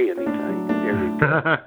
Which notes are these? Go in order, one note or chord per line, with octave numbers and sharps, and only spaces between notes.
C#4
A2 D4
F#3
A3 D4
A2